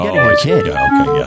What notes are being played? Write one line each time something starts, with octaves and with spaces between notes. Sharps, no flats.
D5
A4
G#5
C#4
D3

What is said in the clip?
oh, getting your I kid. See. Yeah, okay, yeah.